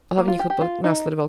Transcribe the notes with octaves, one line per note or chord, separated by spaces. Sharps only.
A#3
F4
G4
G4
F4
D#4